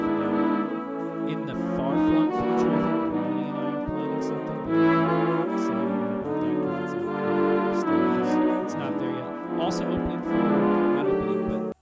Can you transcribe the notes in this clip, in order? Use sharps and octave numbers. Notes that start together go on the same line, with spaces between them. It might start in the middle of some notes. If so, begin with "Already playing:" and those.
Already playing: D#3 G#3 B3 D4 E4
E4
E3 A3 C#4 E4
F3 A3 C#4
D#4
E3 G3 A#3 D4 F#4
E4
G3 B3 D4 D#4
D4
D#3 F#3 A3 C4 D#4
E3 A3 C#4 E4
F4
G3 A#3 C#4 E4
D4
D3 F#3 B3 D4 D#4
F4
D3 G3 A#3 D4 F4
F#3 B3 D4 E4
D#4
E3 G#3 B3 D4 D#4
E4
F3 G#3 B3 D4
F3 G#3 B3 D4 E4
F4
D#3 F#3 A3 G4